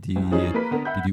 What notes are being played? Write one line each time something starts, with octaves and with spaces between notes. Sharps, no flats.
C2
E3 F3 G3 C#4 D#4 G#4
A#3 A#4 B4 B5 B6
D3 B3 A#4
E5 F#5 B5 G6